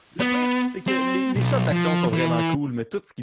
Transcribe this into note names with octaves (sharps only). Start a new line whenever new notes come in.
B3
C4
B1
F3
E3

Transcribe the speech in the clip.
Le pire, c'est que les, les shots d'action sont vraiment cool, mais tout ce qui